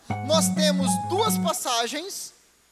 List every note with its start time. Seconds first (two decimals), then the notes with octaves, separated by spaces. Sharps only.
0.10 G#2 F#5
0.33 F#3 F#5
0.56 F#3 E5
0.80 G#2
0.87 G#5
1.03 G#2
1.18 F#5
1.27 F#3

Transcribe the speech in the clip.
nós temos duas passagens